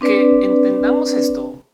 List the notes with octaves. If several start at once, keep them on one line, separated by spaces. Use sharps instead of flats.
C4 D4 B4 D5